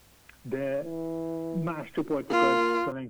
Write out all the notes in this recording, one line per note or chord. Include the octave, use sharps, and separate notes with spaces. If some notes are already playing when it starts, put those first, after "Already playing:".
E3
A#3 F4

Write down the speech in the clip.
De más csoportokat talán